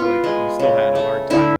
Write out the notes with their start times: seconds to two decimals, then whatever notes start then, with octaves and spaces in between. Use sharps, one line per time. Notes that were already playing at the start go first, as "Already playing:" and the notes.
Already playing: B3 F4
0.24 G#3
0.59 C#3
0.95 A3
1.30 D3 E4